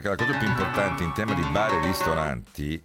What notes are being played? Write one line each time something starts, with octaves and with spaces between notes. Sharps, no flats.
D3 A6
G6
C#3
F#6
B2
A2 E6
C#3 D6
C#6
C#3 C#6
D3
E3 C#6
F#3
G3
F#3 F#6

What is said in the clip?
che la cosa più importante in tema di bar e ristoranti